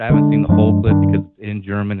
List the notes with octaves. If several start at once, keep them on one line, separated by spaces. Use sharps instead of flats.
D3 G#3 D4
G2 F3 G#3 D4
G2 D#3 G3 D4